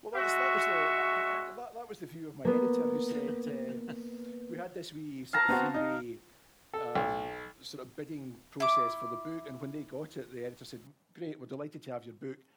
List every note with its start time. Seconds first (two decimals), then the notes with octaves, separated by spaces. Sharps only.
0.15 G#3 F#4 E5 C#6
2.45 A#3 B3
5.33 F5 A5 A#5
5.49 B3 C4 F#4
5.74 D#4 D#5
6.74 A4
6.96 B1
8.60 E4 D6